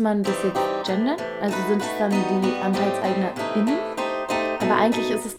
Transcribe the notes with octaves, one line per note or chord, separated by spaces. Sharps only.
E3 G3 C4 D#4 G4
E3 G3 C4 D#4 G4
C3 E3 A3
C3 E3 A3
A3 D#4 F#4 B4
A3 D#4 F#4 B4
G3 B3 D#4 F#4
G3 B3 D#4 F#4
A2 G3 C4 D#4 G4
A2 G3 C4 D#4 G4
C3 E3 A3 D#4
C3 E3 A3 D#4
A3 D#4 G4 C5
A3 D#4 G4 C5
B2 A3 D#4
B2 A3 D#4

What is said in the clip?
man das jetzt gendern? Also sind es dann die AnteilseignerInnen? Aber eigentlich ist es